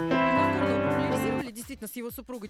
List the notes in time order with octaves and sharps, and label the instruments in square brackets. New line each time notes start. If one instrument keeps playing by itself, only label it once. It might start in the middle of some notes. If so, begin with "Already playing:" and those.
Already playing: [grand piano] E3
[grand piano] C4 [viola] E4
[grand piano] G2
[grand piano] G3 [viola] C#4
[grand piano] D3
[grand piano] A3 [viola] C4